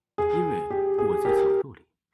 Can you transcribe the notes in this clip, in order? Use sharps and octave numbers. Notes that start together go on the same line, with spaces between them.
G#4
G4
G#4
G4 A#4